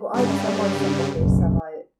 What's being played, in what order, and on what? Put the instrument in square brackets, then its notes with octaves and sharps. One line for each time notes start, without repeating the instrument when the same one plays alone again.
[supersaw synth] G2 C#3 G3
[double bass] F#1 B1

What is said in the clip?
kuin aina samoissa kohdissa vai